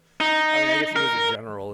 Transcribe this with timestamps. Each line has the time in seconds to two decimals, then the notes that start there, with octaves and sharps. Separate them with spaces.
0.21 D#4
0.96 A#4